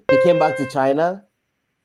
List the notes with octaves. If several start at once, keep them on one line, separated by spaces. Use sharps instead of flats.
C5